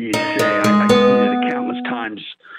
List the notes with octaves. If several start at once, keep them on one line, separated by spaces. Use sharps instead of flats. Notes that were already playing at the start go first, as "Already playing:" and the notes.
D#4
G#3
G#3
B3